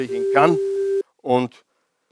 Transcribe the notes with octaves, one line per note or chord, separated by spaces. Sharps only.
G4
G4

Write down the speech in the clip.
ich ihn kann. Und